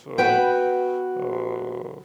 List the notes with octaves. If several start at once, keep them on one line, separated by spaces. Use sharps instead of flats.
B3 F#4 B4 G5